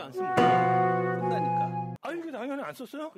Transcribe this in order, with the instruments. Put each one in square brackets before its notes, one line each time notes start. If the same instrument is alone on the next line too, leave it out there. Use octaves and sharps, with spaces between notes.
[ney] F#4
[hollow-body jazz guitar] B2 F3 B3
[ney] G#5